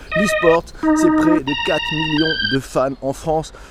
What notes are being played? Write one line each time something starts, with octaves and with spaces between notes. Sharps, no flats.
D#5
D#4
A#5
G6